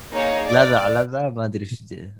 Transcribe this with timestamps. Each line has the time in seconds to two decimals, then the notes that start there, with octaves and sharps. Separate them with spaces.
0.12 A#3 D#4 G#4 C#5
0.47 D5